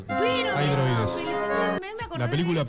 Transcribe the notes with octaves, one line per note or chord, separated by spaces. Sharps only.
C4 F5
G#2
F#3
F3
F2
C#3
F5
G#3 D#5
F#2 C#5
D#5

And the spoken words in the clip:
artificial. bueno, hay ¿vieron? droides. Felicito, me- La película de eso.